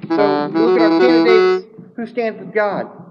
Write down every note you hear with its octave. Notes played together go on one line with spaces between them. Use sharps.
E3
D3
E3
F#3
E3
E3
F#3
E3
F#3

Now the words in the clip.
So you look at our candidates who stands with God.